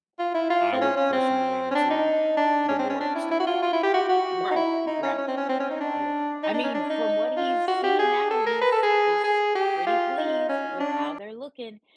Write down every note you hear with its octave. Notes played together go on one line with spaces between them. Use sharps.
F4
E4
F4
C4
C#4
C#4
C4
C#4
D4
D#4
D4
C#4
C4
C#4
D4
E4
E4
F#4
F4
F4
E4
G4
F#4
F#4
D#4
E4
D#4
C#4
C#4
C4
C#4
C4
C#4
D#4
D4
D#4
D4
C#4
D4
D#4
F4
F#4
G4
G#4
A4
A#4
B4
A4
G#4
G#4
G4
F4
D#4
C#4
D4